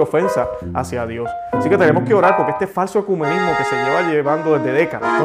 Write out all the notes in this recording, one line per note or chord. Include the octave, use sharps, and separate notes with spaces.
B4 C5 D#5
F2
F5
G#2 C3 B3 B4 F5
A#2 C#3 C4
D#5 G5 A5 B5 D6 D#6
G#4 F5 A#5
D#4
A#3 E4 F4 G#4 A#4